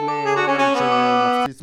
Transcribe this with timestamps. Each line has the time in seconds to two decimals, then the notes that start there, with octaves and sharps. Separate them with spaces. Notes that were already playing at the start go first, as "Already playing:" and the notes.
Already playing: A4
0.08 D6
0.25 G#4
0.36 F#4
0.47 C#4
0.58 C#4
0.75 B3
0.81 E6
0.92 D6